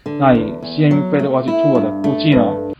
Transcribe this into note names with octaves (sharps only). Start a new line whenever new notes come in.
D3
E2
E2
F#3
A3
E4
G2
A3
G2